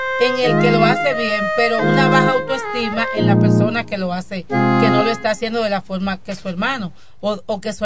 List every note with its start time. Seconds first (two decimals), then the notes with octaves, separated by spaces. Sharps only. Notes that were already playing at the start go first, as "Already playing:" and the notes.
Already playing: C5
0.44 D#3 G#3 F4 D#5
0.60 F5
0.78 F5
0.95 F5
1.12 D#5
1.72 D#5
1.79 D#3 G#3 F4 C5
2.48 A#4
2.65 G#4
2.82 G#4
2.94 D#5
2.99 C5
3.16 A#2 F3 G#3 D#4
4.51 C3 G#3 C4 F4 G#4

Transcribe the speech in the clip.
en el que lo hace bien, pero una baja autoestima en la persona que lo hace, que no lo está haciendo de la forma que su hermano o, o que su